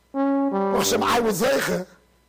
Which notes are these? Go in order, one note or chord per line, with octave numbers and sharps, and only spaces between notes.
C#4
G3
G2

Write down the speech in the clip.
Baruch I was zeker,